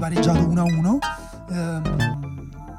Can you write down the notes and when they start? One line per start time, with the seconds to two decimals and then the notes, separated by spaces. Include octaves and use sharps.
0.16 A3 A#3 E4
0.34 D#2 C#4
0.66 B6 D#7
1.02 G#5 A#5 D#6 F6 G6
1.85 G1 D#5
1.99 A#2 A5 G6 A6